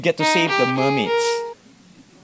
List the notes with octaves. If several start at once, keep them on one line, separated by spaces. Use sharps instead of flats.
D#4
G4
G#4
A#4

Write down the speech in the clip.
get to save the mermaids.